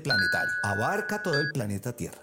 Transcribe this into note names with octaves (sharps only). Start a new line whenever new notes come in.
F#6
G#6
G#6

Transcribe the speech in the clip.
planetaria. Abarca todo el planeta Tierra.